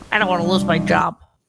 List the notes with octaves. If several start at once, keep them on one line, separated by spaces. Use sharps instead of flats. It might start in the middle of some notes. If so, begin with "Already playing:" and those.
G3 D4
C3
D4
F2
D#4
E3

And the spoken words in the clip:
I don't want to lose my job.